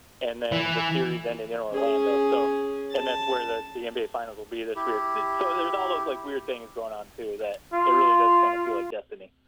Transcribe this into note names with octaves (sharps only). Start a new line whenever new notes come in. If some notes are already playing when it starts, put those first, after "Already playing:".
E3
C#4 G#4
A5
E4 G4
F4